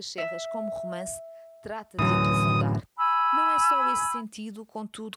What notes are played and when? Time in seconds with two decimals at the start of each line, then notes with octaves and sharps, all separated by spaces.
0.18 E5
1.99 F#2 A2 D3 E3 F#3 D#6
2.97 G#5 B5 E6